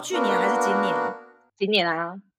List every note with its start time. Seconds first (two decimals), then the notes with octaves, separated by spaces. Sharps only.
0.13 A#3 B3 D4 F#4 A#4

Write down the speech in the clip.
去年还是今年？今年啊，